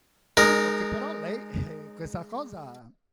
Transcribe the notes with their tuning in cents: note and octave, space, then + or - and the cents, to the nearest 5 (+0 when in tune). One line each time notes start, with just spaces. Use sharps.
G#3 +0 D#4 -35 A#4 +5